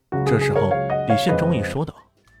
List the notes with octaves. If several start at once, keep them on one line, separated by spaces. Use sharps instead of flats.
C#2 C#3 F#3 F#4
G#4
G#4
A#4 C#5
C#2 C#3 F#3 C#5 F5
D#5 F#5
C#5 F5
F2 C#3 F3 G#3 B4 D#5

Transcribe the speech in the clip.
这时候，李炫终于说道